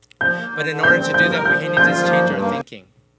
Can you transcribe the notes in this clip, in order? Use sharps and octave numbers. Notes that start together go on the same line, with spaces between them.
F3 G6
A#3
D3
D3
C4 G6
C4
F3 G6
A#4
F3 G6
F3
F4 G6
F3
A#3
G2
A#3